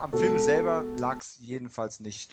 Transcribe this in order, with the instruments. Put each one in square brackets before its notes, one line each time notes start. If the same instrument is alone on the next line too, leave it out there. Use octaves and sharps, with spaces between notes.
[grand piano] B2 G#3 F#4 A4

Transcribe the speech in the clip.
Am Film selber lag es jedenfalls nicht.